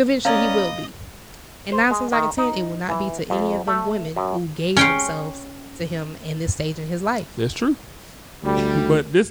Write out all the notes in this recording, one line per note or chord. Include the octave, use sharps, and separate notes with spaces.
B3 C#4 D5 D#5 F5 A#5
C5
G#3
D#3
D#4
E3
F2
A3
F#2
C#4 G5 C6
D2 G3